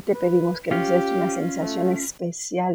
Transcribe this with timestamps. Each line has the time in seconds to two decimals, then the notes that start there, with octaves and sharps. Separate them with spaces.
0.14 B4
0.71 C#4 F4 G4
1.60 A3